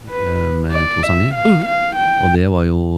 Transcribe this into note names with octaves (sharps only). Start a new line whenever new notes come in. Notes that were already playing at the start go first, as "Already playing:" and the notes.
B4
D5
E5
F5
F5
G5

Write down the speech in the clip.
eh, med to sanger. Mm. Og det var jo